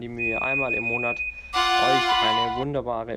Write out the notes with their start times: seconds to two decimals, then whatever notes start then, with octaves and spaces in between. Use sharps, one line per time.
0.19 D#7
1.53 F4 F#5 D6
2.08 B5